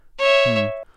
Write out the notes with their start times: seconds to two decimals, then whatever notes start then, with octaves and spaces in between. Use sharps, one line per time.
0.18 C#5 E5